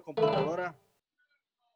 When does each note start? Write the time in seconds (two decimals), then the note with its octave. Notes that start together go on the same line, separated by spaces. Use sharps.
0.17 A3
0.23 E4
0.28 D4
0.33 G3
0.38 D4